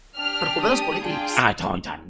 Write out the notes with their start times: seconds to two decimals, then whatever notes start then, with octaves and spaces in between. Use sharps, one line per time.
0.17 D4 G4 F6
0.61 D#6
1.04 D4 F4 G#4 G5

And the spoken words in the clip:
per culpa dels polítics. Ah, i tant, i tant.